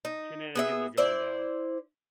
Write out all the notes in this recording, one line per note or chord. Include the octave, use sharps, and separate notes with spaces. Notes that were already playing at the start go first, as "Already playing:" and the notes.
D#4
B3 G#4 E5
E4 C5 D5